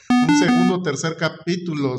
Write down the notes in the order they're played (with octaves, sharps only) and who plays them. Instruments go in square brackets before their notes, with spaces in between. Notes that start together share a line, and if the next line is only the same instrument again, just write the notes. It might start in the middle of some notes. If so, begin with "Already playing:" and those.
[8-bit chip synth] B3
D4
B3